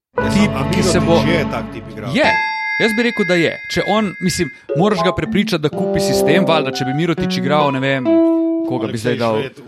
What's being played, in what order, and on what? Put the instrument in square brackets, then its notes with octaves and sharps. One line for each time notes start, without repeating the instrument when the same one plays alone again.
[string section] G1 C#3 A3 [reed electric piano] B4
[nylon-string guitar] A5 [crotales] G#6 C7 D#7
[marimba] F4 G#4 A4 C#5
E5 G#5 C6
A3
[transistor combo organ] F3 [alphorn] G3
[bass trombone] C3
[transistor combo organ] F#5
[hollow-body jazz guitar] F#3
B4
E4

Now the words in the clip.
Ja, tip, sam, ki se bo. je tak tip igralca. Je. Jaz bi rekel, da je. Če on, mislim, moraš ga prepričati, da kupi sistem, valjda, če bi Mirotič igral, ne vem, koga bi zdaj dal.